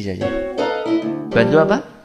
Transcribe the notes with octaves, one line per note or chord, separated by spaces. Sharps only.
C4 F#4 C#5
A4 B4 D#5 F5 A#5
E4 D#5
D2
F3 G3